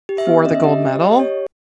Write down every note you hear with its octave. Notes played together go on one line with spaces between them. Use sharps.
G4
E5
B3
C#4 D#5
E5
G4 D#5
G4
G4 D#5
G4 C#5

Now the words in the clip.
for the gold medal.